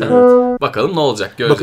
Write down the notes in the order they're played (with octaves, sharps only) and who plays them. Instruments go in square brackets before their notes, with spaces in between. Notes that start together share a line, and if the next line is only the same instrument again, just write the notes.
[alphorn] B3